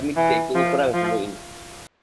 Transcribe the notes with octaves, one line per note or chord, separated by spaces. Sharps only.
E3
F3
F3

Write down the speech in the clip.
kami tidak ikut berperang sebelum ini.